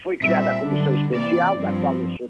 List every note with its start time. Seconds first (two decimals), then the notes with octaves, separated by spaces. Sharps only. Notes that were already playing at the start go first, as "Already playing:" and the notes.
0.22 A#2 G3 C4 E5
0.68 D3 G3 D4
1.13 C3 E3 A#3 D5
1.58 G2 F3 C4